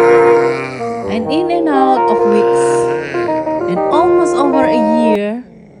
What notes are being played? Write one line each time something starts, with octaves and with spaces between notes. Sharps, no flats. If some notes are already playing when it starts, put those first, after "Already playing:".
Already playing: C4 F4 A#4
G2
D#3
G2
A#3
G2
D#3
D#2
G3 D#4 G4
D#2 F4 A#4
C3 F4 A#4
G3
D#3
F2
D#3 F4
D#4
D#2
D#4
G3 F4
D#4 G4
D#2
F4
D#3
D#2
F4
A#3 D#4
D#2
D#3